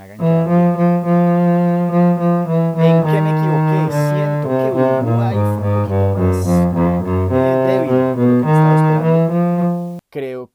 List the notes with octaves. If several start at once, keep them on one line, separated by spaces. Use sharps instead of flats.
E3
F3
F3
F3
F3
F3
E3
E3
D#3
D3
C3
C3
A#2
G#2
G#2
G2
F#2
F2
F2
F#2
C3
C3
B2
D#3
E3
F3